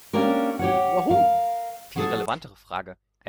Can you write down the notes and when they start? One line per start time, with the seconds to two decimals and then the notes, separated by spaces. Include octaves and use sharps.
0.13 A#3 C#4 D4 G4 A#4
0.59 G4 C#5 F#5
1.10 A#4 F5
1.96 F#3 G#4 A4